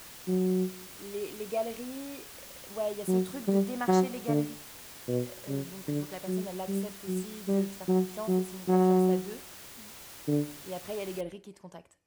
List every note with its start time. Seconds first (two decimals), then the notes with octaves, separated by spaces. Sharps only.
0.28 F#3
3.08 F#3
3.48 G3
3.88 F#3
4.28 D3
5.08 B2
5.48 C#3
5.88 D3
6.27 F#3
6.68 G3
7.07 F#3
7.48 G3
7.88 F#3
8.28 F#3
8.68 F#3
10.28 D3